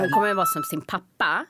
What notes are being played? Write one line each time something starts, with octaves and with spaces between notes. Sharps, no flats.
G#6
A5
E6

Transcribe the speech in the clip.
hon kommer vara som sin pappa.